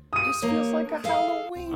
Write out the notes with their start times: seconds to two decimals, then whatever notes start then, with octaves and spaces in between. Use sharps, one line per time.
0.13 D#6 D#7
0.42 A#3 C#5
1.04 G#4 A4 F5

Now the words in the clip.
This feels like a Halloween.